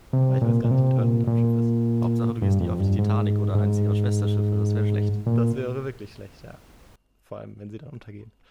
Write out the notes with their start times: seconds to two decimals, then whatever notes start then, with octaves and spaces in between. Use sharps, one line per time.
0.13 C3
0.42 A#2
0.64 A#2
0.71 C3
0.98 A#2
1.27 A#2
2.42 G2
2.60 F2
2.80 G2
2.98 G#2
3.55 G#2
5.26 A#2